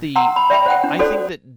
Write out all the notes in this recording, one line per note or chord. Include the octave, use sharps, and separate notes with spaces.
F#5 G5 A#5 C6 E6
B5
D5 E5 G5 B5
C5 F#5 G5
D4
F#4 A4 C5 D5